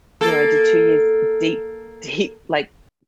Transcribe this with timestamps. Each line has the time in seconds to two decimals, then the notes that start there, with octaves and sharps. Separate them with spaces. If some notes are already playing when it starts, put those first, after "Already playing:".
0.21 A#3 A4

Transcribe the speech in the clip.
you know, I did two years deep, deep, like